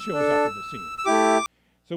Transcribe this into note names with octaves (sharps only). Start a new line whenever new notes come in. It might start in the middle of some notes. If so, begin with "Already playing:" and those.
Already playing: E6
D4
A4
E6
A3 E4 G4 D6